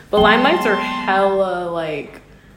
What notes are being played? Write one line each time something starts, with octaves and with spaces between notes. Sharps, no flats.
F#3 G#3 A#3 B3 G5 A5 C6 G7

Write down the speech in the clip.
But limelights are hella like